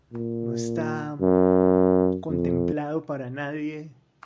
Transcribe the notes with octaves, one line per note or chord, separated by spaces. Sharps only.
A#2
F#2
F2